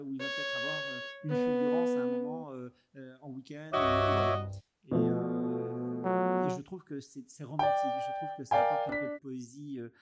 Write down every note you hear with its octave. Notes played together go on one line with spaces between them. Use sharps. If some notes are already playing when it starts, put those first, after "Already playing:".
C#5
B3
C2 G2 F#4 C#5 D#5 E5 D6
B2 F3 A3
F#3
D5 G5
A#4 D5 F5 G5 G#5
D4 B6